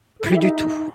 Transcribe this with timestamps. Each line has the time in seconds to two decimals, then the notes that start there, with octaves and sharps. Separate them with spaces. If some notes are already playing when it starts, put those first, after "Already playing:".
0.20 A4
0.25 E4
0.31 G4
0.36 E5
0.41 D#4